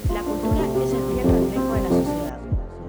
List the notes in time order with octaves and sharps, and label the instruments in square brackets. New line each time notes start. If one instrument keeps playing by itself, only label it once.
[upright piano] F4
D4
A3
C3
C3
C4
G3
[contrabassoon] F2 [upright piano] C3
[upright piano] C3
C4
G3
[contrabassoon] F2 [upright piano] C3
[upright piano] D4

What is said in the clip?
La cultura es el fiel reflejo de la sociedad.